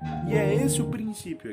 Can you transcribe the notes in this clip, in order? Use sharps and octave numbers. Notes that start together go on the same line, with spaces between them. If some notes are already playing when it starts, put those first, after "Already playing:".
Already playing: D#2 G5
F5
D3 F3
A#4
D#2 C5